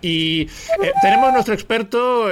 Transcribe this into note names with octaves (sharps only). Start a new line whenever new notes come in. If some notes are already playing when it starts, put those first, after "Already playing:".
E5
G4
C#5
G5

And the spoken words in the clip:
Y eh, tenemos nuestro experto